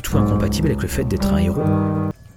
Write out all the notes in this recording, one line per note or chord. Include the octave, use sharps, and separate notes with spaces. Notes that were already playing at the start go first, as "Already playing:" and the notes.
B1 G#2
C#2
C#2
G3
G2 D#3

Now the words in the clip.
tout incompatible avec le fait d'être un héros.